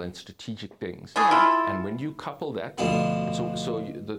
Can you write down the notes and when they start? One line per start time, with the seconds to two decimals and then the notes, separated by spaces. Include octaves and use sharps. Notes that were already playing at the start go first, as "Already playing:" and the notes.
1.16 E3 A3 G#4
1.31 E4 F4 A4
2.78 D2 B2 F3 B3